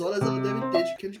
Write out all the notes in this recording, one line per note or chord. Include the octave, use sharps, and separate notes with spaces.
C3
C4
E5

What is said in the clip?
horas ela deve ter de Candy